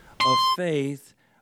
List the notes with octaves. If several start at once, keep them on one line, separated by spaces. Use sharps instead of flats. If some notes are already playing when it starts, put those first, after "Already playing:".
C6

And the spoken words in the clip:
of faith